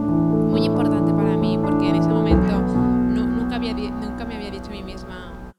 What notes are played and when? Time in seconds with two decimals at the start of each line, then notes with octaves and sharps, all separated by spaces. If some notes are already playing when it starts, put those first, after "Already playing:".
Already playing: A2 D4
0.08 E3
0.30 A3
0.53 A2
0.75 D4
0.97 E3
1.19 A3
1.41 A2
1.64 D4
1.86 E3
2.08 A3
2.30 B1
2.53 B3
2.75 B2